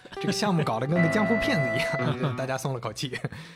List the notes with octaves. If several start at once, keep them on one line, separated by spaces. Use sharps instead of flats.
G4
A1 C4 E5 B6
B2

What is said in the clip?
这个项目搞得跟个江湖骗子一样，就大家松了口气。